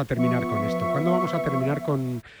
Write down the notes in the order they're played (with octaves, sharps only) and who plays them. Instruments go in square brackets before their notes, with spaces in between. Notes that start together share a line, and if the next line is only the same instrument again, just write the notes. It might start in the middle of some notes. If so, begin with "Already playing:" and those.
[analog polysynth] F3 B3 C#6 [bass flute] E5